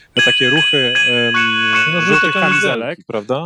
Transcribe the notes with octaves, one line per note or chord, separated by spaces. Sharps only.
G#6 D#7 F#7
G#6 D#7 F#7
G#6 D#7 F#7
C#6 F#6 C#7 E7
C#6 F#6 C#7 E7
C#6 F#6 C#7 E7
C#6 F#6 C#7 E7